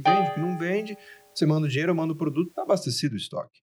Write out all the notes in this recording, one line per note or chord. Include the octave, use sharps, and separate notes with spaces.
G#4 D5 G5